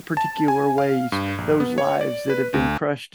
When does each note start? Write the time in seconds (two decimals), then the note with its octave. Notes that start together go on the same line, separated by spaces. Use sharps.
0.17 A5
0.48 G#5
0.78 F5
1.12 G2
1.38 A#1
1.60 B3
1.78 C#5
2.01 D5
2.30 B4
2.54 D2